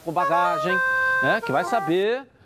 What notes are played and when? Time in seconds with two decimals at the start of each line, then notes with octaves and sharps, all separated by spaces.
0.20 C#5
0.32 C#5
0.44 D#5
0.69 C5
1.43 A#4
1.62 F4
1.66 G4